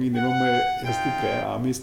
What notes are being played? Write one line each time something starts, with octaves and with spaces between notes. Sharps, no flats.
F#5
C3 D#4 F4 G5